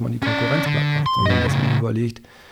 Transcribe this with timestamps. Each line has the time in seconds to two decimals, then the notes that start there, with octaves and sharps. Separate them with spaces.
0.22 C#4 D5
0.66 D3
1.06 C6
1.26 B4 D#5
1.48 A2 C#3